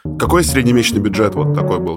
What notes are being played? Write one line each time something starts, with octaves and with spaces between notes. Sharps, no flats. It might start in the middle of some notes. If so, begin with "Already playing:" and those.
D#2
D#2
C#3
A#3
G2
F#3
D3
F#3